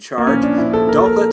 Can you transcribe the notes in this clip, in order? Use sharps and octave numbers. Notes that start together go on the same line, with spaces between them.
A#3
A#2 F3 C#4
D4
A#2 F3 E4
A4
A#2 F3 A#4
A4
A#4